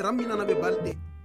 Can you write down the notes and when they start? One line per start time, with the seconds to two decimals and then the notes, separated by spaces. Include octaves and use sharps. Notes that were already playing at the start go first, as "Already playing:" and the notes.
Already playing: B3 E5
0.11 C4
0.19 A4
0.34 D#4
0.49 A4
0.56 C4
0.69 D#4